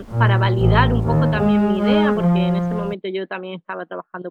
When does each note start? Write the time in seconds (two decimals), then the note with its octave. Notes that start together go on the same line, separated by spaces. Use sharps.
0.11 A#2
0.57 A1
1.06 D#2
1.38 G#3
1.78 G#3
2.19 F3